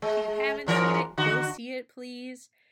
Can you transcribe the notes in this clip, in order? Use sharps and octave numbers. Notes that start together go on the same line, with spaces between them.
G#3
G#2 E3 A#4
D3 F#4